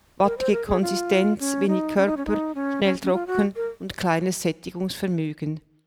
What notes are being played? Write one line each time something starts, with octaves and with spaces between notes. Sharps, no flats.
A#4
C5
A#4
G#4
F4
C#4
D#4
C#4
D#4
C#4
D#4
C#4
C#4
C#4
F4
F#4
A#4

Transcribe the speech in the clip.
wattige Konsistenz, wenig Körper, schnell trocken und kleines Sättigungsvermögen.